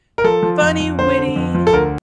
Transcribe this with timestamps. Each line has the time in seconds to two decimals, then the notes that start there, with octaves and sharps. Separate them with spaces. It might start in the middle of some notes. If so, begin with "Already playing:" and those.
0.18 A#4
0.24 F3 A4
0.43 F3
0.61 F2
0.80 F2
0.99 D3 C5
1.18 D3
1.36 F2
1.55 F3
1.67 A4
1.73 D2 A#4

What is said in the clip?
funny, witty,